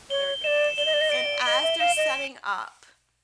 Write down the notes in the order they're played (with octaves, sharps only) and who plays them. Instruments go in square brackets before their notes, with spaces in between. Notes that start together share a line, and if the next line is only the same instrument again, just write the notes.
[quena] C#5 [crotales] G7
[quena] D5 D#5 [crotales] E7
[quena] D5 [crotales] G7
[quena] D#5
D5
D#5
[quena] D5 [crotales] D7
[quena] D#5
D5
[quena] D#5 [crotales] G7
[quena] E5
[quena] F5 [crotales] E7
[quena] D#5